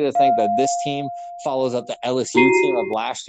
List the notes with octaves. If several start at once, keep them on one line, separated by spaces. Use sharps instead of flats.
F5
E4 F#4 G4 A#5 C7 D#7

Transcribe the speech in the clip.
to think that this team follows up the LSU team of last